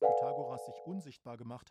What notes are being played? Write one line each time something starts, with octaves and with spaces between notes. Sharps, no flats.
A4 B4 D5 F5 F#5 G#5